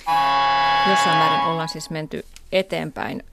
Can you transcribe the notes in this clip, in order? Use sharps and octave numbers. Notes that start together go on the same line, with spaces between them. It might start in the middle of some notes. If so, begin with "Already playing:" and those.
G#5 B5 C#6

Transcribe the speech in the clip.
jossain määrin ollaan siis menty eteenpäin.